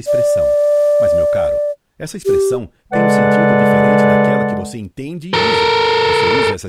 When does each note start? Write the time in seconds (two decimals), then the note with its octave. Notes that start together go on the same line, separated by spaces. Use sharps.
0.07 D5
2.25 G4
2.92 C#3 G#3 A4 B4 D5 F#5
5.34 A4 A#4